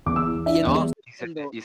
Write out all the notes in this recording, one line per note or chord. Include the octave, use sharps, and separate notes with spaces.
E2 D6
E6
E3
D4 E5
E2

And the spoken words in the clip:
Y entonces...